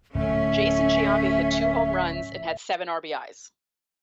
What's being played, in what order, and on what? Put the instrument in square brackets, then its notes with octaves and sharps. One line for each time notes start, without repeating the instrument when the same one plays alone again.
[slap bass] D1 [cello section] A3 C#4 [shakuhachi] E5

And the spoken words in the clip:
Jason Giambi hit two home runs and had seven RBIs.